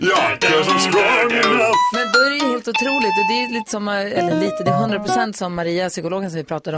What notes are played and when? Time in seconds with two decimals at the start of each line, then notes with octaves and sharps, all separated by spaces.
0.16 D#4
0.41 A#4
0.69 C#4
0.92 G#4
1.43 G4
1.73 B5
1.94 E5
2.14 F6
2.40 D#4
2.76 A5
4.16 F4
4.31 D#4
4.46 D#5
4.66 C#3
4.89 G#3
5.08 F#4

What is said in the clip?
ja, 'cause I'm strong enough. Men då är det ju helt otroligt. Det är lite som, eller lite, det är 100% som Maria, psykologen som vi pratade